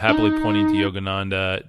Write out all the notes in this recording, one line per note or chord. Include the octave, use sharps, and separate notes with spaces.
D4
D#4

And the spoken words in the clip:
Happily pointing to Yogananda.